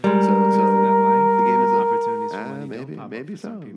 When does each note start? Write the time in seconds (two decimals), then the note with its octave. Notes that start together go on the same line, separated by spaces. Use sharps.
0.04 G3 G#3 A#4